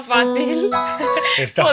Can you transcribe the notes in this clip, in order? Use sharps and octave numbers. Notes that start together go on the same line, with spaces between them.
B3
E5 F#5 G#5 B5 D#6
B4 C#5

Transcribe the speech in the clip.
fácil. Estamos